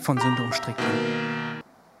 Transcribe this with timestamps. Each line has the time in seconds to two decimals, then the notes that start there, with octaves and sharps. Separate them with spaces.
0.17 G4 A#5
0.52 E5
0.78 B2 D#3 A#3